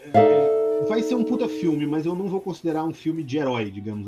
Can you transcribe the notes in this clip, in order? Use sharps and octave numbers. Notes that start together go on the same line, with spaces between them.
D#4 A4 D5 E5 F5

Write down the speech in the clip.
é- é- vai ser um puta filme, mas eu não vou considerar um filme de herói, digamos